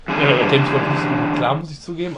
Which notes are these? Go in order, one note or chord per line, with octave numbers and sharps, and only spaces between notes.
E2 G2 D3 G3 G#4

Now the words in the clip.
käme ich glaube ich nicht so gut mit klar, muss ich zugeben.